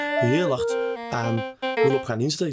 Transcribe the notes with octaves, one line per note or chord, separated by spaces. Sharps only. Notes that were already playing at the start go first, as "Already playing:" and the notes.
Already playing: D4
D5
E5
C5
A#4
C4
A#3
C4
C4
C4
A#3 A4
C4